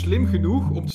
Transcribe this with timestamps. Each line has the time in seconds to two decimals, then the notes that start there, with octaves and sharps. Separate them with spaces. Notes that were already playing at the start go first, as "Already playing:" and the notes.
Already playing: F2
0.19 G3
0.66 D3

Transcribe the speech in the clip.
slim genoeg om te